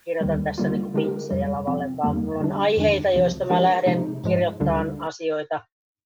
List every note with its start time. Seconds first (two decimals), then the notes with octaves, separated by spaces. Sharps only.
0.21 D#2 D#3 G3
0.58 D3 G3 A#3 F4
0.94 D3 G#3 D4 G4 A#4
1.31 F2 C3 G3
1.67 C3 F3 C4
2.03 F2 D3 G3 A#3
2.40 D3 G3 D4
2.77 F2 D#3 G#3 D4
3.14 C2 C3 F3
3.50 F3 G#3 D4 G4 A#4
3.86 C3 F3 G#3 D#4
4.24 G#2 F3 G#3
4.60 D2 D3 G3 D4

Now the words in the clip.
kirjoitan tässä niin kuin vitsejä lavalle, vaan mulla on aiheita, joista mä lähden kirjoittamaan asioita